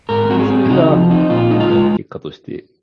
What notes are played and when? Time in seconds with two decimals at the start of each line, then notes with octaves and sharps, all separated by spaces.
0.09 G#2 A#4
0.30 C4 F#4
0.40 G#4
0.50 C4
0.69 D#4 F#4
0.90 F3
1.10 C4 D#4
1.30 A#2 F4
1.51 G#3 D#4
1.60 F4
1.70 G#3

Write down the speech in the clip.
で、それが、はい、結果として